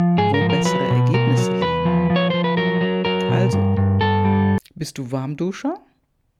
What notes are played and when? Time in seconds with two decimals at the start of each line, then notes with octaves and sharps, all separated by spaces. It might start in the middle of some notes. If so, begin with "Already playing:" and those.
Already playing: F3
0.18 G#2 G#4
0.34 A#4
0.41 F3
0.50 A#4
0.65 F#3 B4
0.90 B2
1.14 B2 A#4
1.37 F#3
1.61 E2 B4
1.85 F3
2.10 F3
2.16 C#5
2.30 F3 C5
2.44 B4
2.57 F#3 A#4
2.81 F#3
3.05 F#3 A#4
3.29 B2
3.53 G2
3.77 G2
4.01 G2 A4
4.25 G3